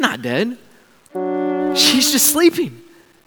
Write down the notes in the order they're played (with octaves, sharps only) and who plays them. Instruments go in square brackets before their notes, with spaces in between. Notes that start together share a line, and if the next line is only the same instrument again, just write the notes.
[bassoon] F#3 [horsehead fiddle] D4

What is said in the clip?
not dead, she's just sleeping.